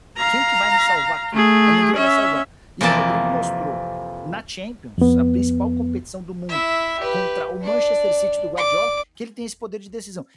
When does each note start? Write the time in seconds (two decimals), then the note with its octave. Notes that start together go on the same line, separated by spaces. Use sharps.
0.17 F5 A#5
1.33 A3 G#4
1.97 C#4 E5
2.81 F2 C3 E3 A#3 D5 A5
4.98 F2 B3
6.49 E4 E5
7.00 G4 B4
7.61 D4 D5
8.56 D5 D6